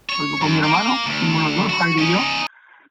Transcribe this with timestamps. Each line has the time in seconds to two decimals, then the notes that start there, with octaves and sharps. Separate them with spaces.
0.09 C#5
0.42 F#2
0.63 A#3
1.06 D2
1.69 F#4
1.98 C#4 D#4